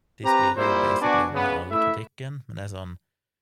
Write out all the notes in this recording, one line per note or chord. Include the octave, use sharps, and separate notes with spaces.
C4 G4 B4 A#5
A#2 G3 E4 C5
B3 D4 F#4 D5 G#5
C#3 B3
A3 E4 E5